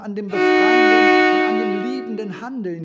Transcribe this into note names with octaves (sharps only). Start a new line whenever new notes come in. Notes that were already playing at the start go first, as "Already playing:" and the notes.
D#4 F#4